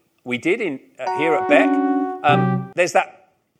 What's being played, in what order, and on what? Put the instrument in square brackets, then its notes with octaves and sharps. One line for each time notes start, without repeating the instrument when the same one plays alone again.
[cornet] F#4 [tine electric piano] F#5 A#5
[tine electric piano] C#4 D4
[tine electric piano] C3 F#3 [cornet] G4